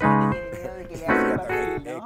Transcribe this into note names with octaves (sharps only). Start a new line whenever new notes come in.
C#3 G#3 D#4 B4
C5
A3 C4 C#4 D#4 F#4 B4
F#4 G#4 A4